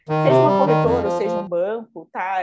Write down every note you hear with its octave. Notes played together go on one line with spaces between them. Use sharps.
D#3
C3
G3
D#3
F2
F3
F3